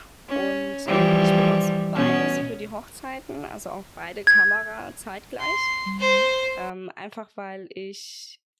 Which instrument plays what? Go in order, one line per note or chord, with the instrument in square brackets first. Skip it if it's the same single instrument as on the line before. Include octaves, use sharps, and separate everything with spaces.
[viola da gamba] C#4
E3 F3 G3
B2 B3 C#4
[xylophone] G#6
[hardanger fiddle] C6
C5